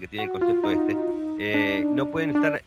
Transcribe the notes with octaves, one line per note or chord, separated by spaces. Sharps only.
F#4
F4
D#4
D4
D4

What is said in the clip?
que tiene el concepto este, eh, no pueden estar